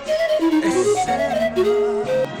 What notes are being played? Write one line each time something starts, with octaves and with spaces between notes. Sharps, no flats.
D#5
E5
D#5
E4
D#4
E4
F#4
G#4
F#5
F#5
E5
F#5
D#5
E5
F#4
G#4
C5